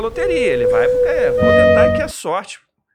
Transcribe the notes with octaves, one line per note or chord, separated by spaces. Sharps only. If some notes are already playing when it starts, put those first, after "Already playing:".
B4
E1 F#2 A#3 D#5